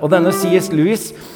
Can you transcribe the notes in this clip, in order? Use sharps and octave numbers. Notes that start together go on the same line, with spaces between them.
G3 E4
G4
E4
A3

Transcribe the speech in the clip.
Og denne C.S. Lewis